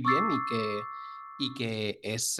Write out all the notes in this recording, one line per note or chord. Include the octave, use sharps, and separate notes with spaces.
C#6 D6 E6 A6 C7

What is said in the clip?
bien y que, y que es